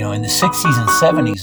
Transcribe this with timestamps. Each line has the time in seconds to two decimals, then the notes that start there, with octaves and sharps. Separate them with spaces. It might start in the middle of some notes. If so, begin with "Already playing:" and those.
Already playing: G#2 D#3 B3
0.42 B5 D#6
0.65 C#6 F#6
0.87 C#6 F#6
1.11 D#3 B3 D#4